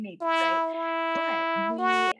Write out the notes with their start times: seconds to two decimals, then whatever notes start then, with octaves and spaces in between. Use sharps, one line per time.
0.21 E4
0.74 E4
1.78 F#4